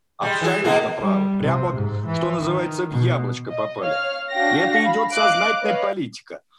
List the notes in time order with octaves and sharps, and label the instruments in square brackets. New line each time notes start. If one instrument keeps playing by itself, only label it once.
[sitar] G3 G#3
E3 G#4
B2 A#3 G#4
[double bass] G3
C3
G#2
E3
D#3
B2
[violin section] D#5
C#5 F5 F6
D4 F#4 F5 G5 A#6
F5 B5
D#5 F5 D6 F#6 D7
B4 C#5 D#5 F5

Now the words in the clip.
Абсолютно правы. Прям вот, что называется, в яблочко попали. И это идет сознательная политика.